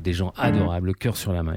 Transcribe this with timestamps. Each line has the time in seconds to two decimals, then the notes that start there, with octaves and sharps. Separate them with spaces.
0.43 F2 D3 G#3 D4